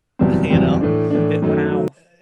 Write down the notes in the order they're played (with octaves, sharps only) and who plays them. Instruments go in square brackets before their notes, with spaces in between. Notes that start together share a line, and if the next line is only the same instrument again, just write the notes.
[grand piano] F#1 E2 B2 G3 C4
F#1 E2 B2 G3 C4
A2 E3 A3 D4
A2 E3 A3 D4
F#2 D#3 F#3 A3
D#3 F#3 A3